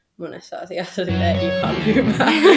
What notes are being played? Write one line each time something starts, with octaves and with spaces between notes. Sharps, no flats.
F#2 F#3
F#3 C#5
D#2 D3 F#3 A3 G4
B2 E3 B3 C#4